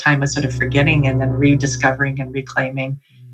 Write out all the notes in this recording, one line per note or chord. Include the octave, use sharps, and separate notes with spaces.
C#2 B2